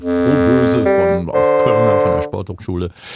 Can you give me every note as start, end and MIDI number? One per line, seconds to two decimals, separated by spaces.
0.01 1.06 41
0.86 1.16 55
1.34 2.26 50
1.34 2.24 72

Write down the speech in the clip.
Frohböse von, aus Kölner von der Sporthochschule,